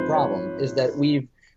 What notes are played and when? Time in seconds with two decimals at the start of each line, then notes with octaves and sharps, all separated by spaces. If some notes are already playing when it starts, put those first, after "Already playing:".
Already playing: A#1 G#2 F3 A3 C4 B4 C5
0.15 C#5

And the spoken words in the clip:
problem. Is that we've